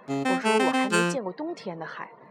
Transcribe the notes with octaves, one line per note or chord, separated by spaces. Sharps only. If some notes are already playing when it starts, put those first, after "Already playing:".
C#3
C4
A3
C4
C4
F3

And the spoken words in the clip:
我说我还没见过冬天的海。